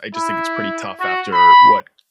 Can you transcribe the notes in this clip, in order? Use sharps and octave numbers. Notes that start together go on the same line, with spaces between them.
E4
F#4
B5